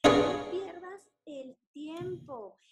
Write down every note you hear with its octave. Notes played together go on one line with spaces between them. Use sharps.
D4 F4 G#4 B4 C#5 D5